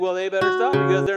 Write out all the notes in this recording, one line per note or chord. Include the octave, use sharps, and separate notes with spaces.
F#4
C#3